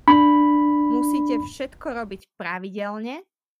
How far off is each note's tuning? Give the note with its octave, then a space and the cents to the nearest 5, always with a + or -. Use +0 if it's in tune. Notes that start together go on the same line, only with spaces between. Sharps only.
D4 +10 B5 +0